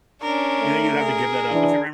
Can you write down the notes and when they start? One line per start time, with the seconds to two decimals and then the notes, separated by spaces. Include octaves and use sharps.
0.22 C#4 D4 A#4
0.60 A3
1.01 G#4
1.52 E3 D4